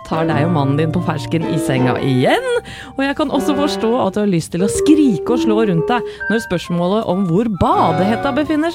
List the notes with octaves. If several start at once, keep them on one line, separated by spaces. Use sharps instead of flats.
E3 D4 D#4 E5
A#2 D4 F#4
E4 A4 B4 D#5
F#3 B3 F4 F#4 A4 C5
F#4
F#3 G3 F#4
A#4
G4
E4
G#4
G#4
G6
F#2 A#2 C#4 F#5